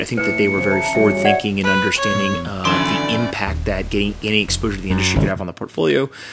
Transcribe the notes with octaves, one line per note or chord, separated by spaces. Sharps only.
A2 E4 B4 C#7
E2 C#3 C5
E5 A5 A#5
E2 G2 C#3 F#4 C#5 E5
G4 D5 E5 F#5
B4
C#5
F2 D3 E3 A3 D5 C6 E7
D#1
F1
F#2
G#1 C#3